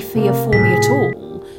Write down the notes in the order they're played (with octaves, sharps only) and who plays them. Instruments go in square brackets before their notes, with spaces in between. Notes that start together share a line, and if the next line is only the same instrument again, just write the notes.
[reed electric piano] C3 A3 [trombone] A#3
[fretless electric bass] A2 F3 [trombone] G#4 [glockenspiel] B6